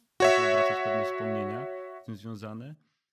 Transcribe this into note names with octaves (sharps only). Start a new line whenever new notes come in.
F#4 C#5 E5